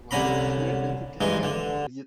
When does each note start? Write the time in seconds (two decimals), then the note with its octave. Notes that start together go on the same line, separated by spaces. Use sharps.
0.11 C2 D3 C#4 A#5 B5
1.21 G2 E3 G#3 D#4
1.43 D3